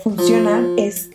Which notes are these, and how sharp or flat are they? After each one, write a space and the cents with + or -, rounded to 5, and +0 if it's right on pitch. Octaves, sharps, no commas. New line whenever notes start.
F3 +15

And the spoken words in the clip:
funcionar es